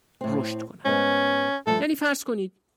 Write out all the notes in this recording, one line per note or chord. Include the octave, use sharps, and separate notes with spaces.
A2 C4
G#2 B3 C#4
G2 F3 A3 A4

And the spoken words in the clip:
رشد کنند. یعنی فرض کنید